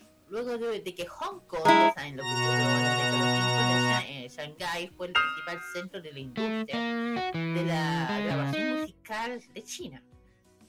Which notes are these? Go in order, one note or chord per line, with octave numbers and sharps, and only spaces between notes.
G#3 E4 A#5
B2 F#4 A#5 A#6
D#6 F6 G6 C7 E7 F7
A3
A#3
F#4
E3
G#3
C#3
D#4